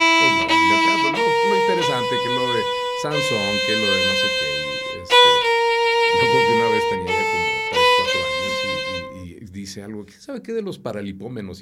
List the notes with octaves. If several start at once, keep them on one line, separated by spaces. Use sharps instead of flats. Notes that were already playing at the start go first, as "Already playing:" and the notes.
Already playing: E4
E4
A#4
B4
C5
B4
A#4
A4
B4
C5